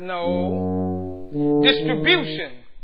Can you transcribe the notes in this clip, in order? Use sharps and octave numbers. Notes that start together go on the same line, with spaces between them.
F#2
D3
D#3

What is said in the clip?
No. Distribution